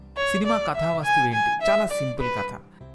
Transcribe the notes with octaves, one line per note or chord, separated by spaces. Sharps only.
C#5
D5
E5
G#5
G#5
E5
D5
B4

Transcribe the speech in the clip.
సినిమా కథావస్తువు ఏంటి? చాలా సింపుల్ కథ.